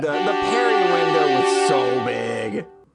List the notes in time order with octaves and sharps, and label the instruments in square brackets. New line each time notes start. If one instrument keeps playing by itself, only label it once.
[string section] D4 F#4 G4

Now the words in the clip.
the the parry window was so big.